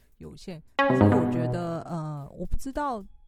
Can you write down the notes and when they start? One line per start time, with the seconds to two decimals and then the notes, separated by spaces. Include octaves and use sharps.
0.79 C#4
0.90 C3
1.01 G#2
1.12 B2